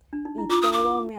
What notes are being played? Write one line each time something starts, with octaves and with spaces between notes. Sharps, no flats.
D4
D#4
E4
F4 D6
D#6
D6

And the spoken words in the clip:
y todo me